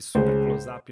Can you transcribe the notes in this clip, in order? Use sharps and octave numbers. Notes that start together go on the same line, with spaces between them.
C#2 C#3 G#3 C5